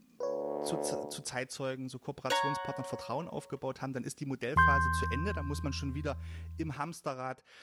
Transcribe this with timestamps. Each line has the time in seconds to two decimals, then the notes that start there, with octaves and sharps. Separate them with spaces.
0.20 D2 B4 C#5
2.30 C#5 F#5 A#5
4.56 E2 C6 G6